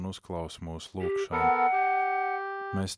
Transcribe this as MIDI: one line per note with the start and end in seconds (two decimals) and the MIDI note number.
1.01 1.23 67
1.32 1.67 59
1.32 1.67 69
1.32 1.67 70
1.32 2.35 78
1.73 2.80 67